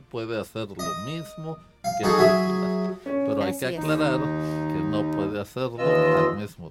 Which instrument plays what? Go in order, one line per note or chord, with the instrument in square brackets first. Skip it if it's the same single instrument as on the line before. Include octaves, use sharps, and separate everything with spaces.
[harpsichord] D#5
F5
D#4 F#4 G#4 A4
F#3 G#4 E5
[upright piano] C#4
[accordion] D#2 D#4
D#2 E3 F4 D#5 E6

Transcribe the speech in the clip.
puede hacer lo mismo que el titular. Pero hay que aclarar que no puede hacerlo al mismo